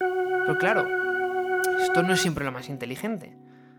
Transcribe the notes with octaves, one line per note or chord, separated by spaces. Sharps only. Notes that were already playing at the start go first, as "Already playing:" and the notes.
F#4 F#5